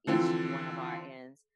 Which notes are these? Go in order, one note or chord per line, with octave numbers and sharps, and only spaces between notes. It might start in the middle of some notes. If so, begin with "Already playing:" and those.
D3 E3 F3 C4